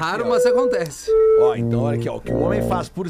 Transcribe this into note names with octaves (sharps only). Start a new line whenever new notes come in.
B4
A4
A#2
A#1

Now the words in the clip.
raro, ó. mas acontece. Ó, então olha aqui, ó. O que o homem faz por